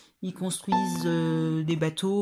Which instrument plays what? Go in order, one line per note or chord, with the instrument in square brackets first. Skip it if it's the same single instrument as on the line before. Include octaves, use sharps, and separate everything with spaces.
[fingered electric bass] B3 [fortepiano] A5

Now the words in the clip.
ils construisent des bateaux.